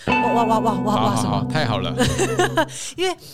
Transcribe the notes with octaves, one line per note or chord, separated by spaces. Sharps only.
C2 B3 A5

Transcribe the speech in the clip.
哇哇哇哇哇哇！什么？太好了。因为